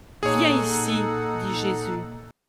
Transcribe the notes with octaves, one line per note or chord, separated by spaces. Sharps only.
A#2 D#4 G#4 A4 C#5 F#5